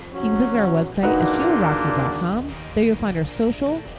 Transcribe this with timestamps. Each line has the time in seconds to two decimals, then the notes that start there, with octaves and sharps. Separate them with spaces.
0.13 F#3 C#4 F#4
1.03 E2 A#2 D4 D#4 F#4 B4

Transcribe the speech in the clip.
You can visit our website at shieldrocky.com. There you'll find our social,